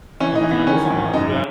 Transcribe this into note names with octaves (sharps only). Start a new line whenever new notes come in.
E3 C#4
D#4
E3
B3
D#3 C#4
G#2
F#2 D#4